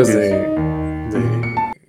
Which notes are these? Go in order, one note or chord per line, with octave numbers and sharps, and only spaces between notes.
D5
D#4
D#2
A#2
C#7
A5